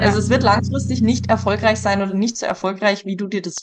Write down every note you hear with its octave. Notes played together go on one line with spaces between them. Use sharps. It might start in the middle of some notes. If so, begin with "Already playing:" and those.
F#2 B2 G#3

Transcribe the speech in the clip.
Also es wird langfristig nicht erfolgreich sein oder nicht so erfolgreich, wie du dir das